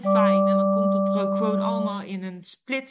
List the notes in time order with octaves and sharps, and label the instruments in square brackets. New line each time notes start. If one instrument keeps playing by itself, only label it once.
[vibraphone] G3 D5 D6